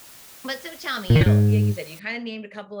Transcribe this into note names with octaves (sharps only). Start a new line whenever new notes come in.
A#2
D#3
A#2
G#2